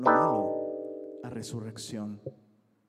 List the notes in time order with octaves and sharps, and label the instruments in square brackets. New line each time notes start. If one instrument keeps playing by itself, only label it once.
[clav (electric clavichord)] D4 D#4 G4 A4 B4 D5